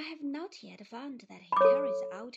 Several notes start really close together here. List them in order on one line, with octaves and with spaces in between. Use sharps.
B5 D6 C#5 A4